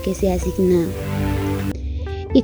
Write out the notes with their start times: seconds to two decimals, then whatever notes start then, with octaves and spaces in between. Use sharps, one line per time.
0.80 G2 D3